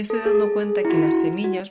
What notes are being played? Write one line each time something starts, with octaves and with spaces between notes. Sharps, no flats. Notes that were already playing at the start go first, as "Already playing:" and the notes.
A4
G#4
E4
F#4
F#4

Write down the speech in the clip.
estoy dando cuenta que las semillas,